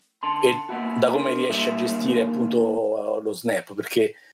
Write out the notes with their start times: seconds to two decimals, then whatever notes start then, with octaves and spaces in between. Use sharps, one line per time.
0.23 D3 A5 C6
0.69 A#3 B3 E4 F#4
1.14 D4 A#4
1.49 G3 A#3 E4 G4 C#5 E5
1.89 A#2 D3 D#3 A#3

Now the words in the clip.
e da come riesci a gestire appunto lo snap, perché